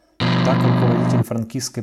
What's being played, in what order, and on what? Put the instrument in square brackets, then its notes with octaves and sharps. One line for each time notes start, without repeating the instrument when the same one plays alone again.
[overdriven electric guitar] B2 F3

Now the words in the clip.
Так руководитель франкистской